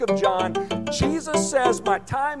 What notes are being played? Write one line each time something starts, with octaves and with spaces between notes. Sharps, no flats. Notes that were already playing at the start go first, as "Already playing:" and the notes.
G3 D5
C5
A2 A4
G4
A2 A4
D4
C2 C4
G3 E4
C2 F4
G4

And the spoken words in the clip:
of John, Jesus says, My time